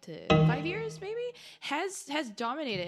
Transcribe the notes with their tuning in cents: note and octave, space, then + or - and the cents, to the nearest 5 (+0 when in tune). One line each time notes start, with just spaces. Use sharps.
D#3 +0 B5 +35 D#6 +45